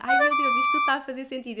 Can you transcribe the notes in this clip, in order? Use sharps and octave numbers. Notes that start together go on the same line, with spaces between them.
F#5
D5
D6
D6